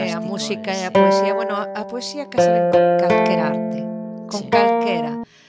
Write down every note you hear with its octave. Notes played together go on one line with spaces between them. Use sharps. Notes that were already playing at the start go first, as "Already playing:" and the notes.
Already playing: A3
G3
F3
F3
A3
A#3